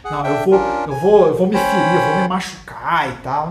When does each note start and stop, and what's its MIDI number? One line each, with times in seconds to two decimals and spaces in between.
0.05 0.21 68
0.05 0.21 78
0.24 0.44 62
0.24 0.44 76
0.24 0.44 79
0.52 0.85 61
0.52 0.85 62
0.52 0.85 65
0.52 0.85 70
0.90 1.29 80
1.54 2.26 61
1.54 2.26 72
1.54 2.26 73
1.54 2.26 79
1.54 2.26 83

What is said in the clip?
Não, eu vou, eu vou, eu vou me ferir, eu vou me machucar e tal.